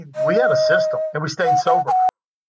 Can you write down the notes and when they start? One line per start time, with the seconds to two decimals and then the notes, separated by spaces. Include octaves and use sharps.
0.15 D#5
1.45 F#5
1.66 F#5
1.88 G#5
1.91 F#5